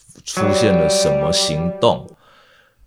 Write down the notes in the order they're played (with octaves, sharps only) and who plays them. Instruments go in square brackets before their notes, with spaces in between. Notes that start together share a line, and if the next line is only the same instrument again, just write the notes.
[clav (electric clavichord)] F#3 [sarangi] G3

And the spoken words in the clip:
出现了什么行动。